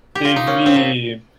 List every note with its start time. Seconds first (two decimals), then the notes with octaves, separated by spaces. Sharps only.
0.15 G4
0.25 F4
0.36 D#4
0.47 A#3 C#4
0.66 C4
0.76 C3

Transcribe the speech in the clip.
Teve.